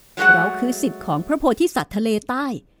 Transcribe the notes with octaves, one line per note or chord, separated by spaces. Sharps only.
F#3 G#3 A3 F#4 G#4 F#5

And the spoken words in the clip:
เราคือสิทธิ์ของพระโพธิสัตว์ทะเลใต้